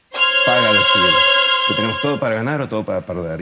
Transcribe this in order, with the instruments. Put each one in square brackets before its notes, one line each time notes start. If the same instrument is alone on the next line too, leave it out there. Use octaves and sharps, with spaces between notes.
[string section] C5 C#5 C6 F6 G#6